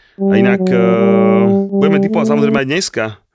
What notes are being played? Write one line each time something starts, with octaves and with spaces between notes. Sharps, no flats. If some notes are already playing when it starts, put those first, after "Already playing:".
G3
F#3
G3
G3
A3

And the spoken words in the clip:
A inak e, budeme typovať samozrejme aj dneska,